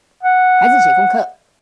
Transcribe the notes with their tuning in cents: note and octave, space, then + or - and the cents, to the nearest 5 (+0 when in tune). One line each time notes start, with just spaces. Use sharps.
F#5 -5